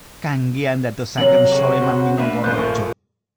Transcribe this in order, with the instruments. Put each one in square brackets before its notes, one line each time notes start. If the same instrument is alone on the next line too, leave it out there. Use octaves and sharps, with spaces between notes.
[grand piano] C3 F#3 A#3 [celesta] C#5 F#7
[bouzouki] C#3 F#4
[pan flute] C#4 [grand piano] C5 F#5
[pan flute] A3 [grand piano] A#3 D4 [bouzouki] B4 E5
[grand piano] A1 G2 [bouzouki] A3 F4 C5 [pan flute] A#4 [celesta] F#6
[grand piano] A#1 G#5 C#6